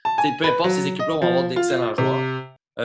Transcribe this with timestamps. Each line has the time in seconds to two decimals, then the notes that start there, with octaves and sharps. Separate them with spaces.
0.05 A5
0.18 G#5
0.44 B4
0.64 F#3
0.99 D#5
1.22 F3
1.56 F4
1.98 C3